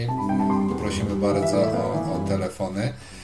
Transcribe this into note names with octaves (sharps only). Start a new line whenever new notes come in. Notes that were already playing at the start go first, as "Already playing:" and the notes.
C3 A5
B5
C3 G5
A5
G3 C6
E2
G2
G3
E3 F5
E5
A2 D5
E5
B3 F5
E3
G2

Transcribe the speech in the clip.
Mm, prosimy bardzo o, o telefony.